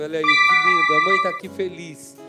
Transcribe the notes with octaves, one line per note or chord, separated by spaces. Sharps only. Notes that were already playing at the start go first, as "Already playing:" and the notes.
D6 B6